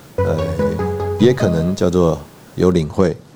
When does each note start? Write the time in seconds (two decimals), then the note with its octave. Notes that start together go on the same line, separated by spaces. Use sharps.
0.18 F#2 B4
0.38 C#3 C#5
0.59 G#3 B4
0.79 F#2 G#4
1.00 F#2 G#4
1.20 C#3 B4
1.40 G#3 D#5